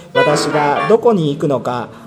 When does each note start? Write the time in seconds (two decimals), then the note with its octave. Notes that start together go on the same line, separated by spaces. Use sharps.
0.15 B4
0.28 E2 A2 D3 D#3
0.52 D#2 G3 A3 D4 A#4
0.76 A3 G4 C#5 F5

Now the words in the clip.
私がどこに行くのか